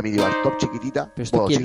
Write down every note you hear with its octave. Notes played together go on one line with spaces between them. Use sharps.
D#4 C5 D5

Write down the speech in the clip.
minibar top chiquitita, Pero esto bueno, quién